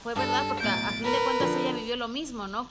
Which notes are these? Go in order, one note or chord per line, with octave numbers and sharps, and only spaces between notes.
G2 A4 A5
B1 A2 G6 A6 D7
A#4 B4
D3 F3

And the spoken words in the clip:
¿Fue verdad? Porque a, fin de cuentas ella vivió lo mismo, ¿no?